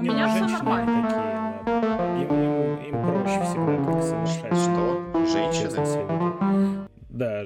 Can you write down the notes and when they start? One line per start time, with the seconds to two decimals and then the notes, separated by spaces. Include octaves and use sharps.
0.08 A3
0.66 A3
0.72 A#3
0.87 A#3
1.03 A3
1.67 A#3
1.82 A3
1.99 F3
2.30 D3
2.93 A#2
3.04 F3
3.15 G3
3.25 G3
3.41 F3
3.57 E3
3.67 D3
3.78 C#3
3.88 E3
4.51 F3
5.14 E3
5.77 D3
6.09 E3
6.20 F3
6.41 G3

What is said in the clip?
Не, меня ну, все женщины нормально. они такие, ладно. Им, им, им проще всегда так совершать. Что? они Женщины? Себя ведут. Да,